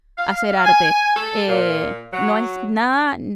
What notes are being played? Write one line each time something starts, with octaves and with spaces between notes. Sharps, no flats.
F5
G#5
A4
A#2
F#3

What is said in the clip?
hacer arte. Eh, no es nada,